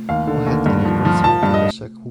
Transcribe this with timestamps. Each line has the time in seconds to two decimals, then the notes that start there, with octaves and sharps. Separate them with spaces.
0.09 D#2 F5
0.27 D3
0.46 D#2
0.66 G2
0.85 F3
1.05 F3
1.24 F3 A5
1.43 G2
1.54 D#5